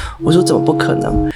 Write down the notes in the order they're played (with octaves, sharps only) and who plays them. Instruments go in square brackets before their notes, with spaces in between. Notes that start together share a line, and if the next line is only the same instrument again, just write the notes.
[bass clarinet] C#3 [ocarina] E4
[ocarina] D#4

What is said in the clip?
我说怎么不可能？